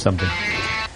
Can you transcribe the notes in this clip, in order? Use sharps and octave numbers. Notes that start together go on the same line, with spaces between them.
E3
F3
G#3
A3